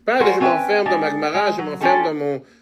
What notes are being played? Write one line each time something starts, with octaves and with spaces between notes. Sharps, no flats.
G3 G#3 F#4 A#4 C5
C4 C#4 B4 D5 E5 G5
G#3 D4
G#3
F#3
F3 C#4 D4 G4 A4 A5